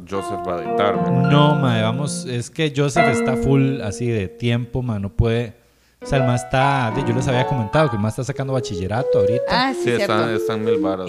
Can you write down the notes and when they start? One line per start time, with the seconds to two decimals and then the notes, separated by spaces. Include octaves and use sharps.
0.14 F4
0.65 A#3
0.94 F3
1.24 F6
2.96 A#3 E5 F5
6.02 B3
6.16 E5 F#5
6.59 F#5 A5 B5 F6 C#7
6.91 F3 D4 F#4 A#5
7.31 A4 C#5 F#5 A5
7.73 G#5 A#5 D6 G6
8.34 G#4
8.96 B4
9.30 C#5
9.68 F4
10.00 F4
10.34 A4
10.63 A#4
10.75 D#4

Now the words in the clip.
Joseph va a editar, me imagino. No, mae, vamos, es que Joseph está full así de tiempo, mae, no puede O sea, el más está, de, yo les había comentado que el más está sacando bachillerato ahorita. Ah, sí, Sí, están, están mil varas.